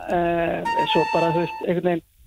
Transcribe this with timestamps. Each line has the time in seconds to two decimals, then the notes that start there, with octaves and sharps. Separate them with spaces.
0.65 A#5
0.77 A#5
0.88 A5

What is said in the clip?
uh, svo bara þú veist, einhvern veginn